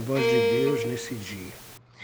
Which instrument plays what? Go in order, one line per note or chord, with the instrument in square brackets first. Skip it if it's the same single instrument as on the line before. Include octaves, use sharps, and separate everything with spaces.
[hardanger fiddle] A#3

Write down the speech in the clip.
voz de Deus nesse dia.